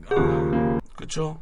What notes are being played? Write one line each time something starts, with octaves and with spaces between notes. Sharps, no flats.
G#4
D#2 C#3 F3 A#3 G4
C#3 F3 A#3